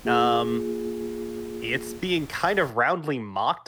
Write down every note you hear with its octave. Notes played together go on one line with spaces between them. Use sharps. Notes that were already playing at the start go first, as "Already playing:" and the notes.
A#3 F4 G#4